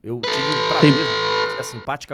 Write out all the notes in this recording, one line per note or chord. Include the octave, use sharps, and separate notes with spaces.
A4 B4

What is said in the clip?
Eu tive o prazer Tem... de conhecer a simpática